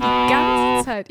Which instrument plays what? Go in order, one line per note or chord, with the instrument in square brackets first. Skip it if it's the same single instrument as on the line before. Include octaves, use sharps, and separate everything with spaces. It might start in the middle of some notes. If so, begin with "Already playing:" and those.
Already playing: [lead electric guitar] B2